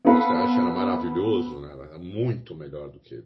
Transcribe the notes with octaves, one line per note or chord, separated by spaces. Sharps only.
B3 C4 A4 B4 F5